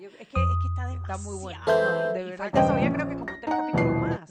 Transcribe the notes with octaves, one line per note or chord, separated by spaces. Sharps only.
F2 D#6
E3 G#3 C4 A4 E5 G6
E1 G2 C#3 C5 D#5 G5
A#1 C#4
A#6
D#4 F#5
D#1 A#1 B2 E3 C7